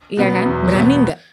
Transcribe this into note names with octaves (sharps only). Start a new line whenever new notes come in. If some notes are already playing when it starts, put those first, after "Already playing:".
B2 F#3 B3
E2
B2 F#3 B3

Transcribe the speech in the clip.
Iya kan? Masuk Berani nggak?